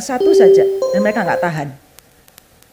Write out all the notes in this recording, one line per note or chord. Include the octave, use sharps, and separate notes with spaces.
G4
C5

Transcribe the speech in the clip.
satu saja. Dan mereka nggak tahan.